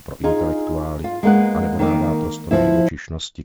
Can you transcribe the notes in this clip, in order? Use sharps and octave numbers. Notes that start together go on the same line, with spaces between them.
D#4 F4 G#4
F4
G#3 A#3 B3 F#5
D#3 A#3
F3 B3 E4